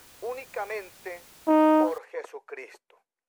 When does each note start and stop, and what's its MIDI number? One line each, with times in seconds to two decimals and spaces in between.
1.47 1.86 63